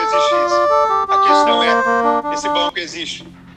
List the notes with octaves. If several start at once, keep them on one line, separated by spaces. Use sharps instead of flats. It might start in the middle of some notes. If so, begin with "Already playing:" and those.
Already playing: A4
D5
F4
D5
A4
G4
G4
D4
A#3
C5
A#3
D4
D4
D4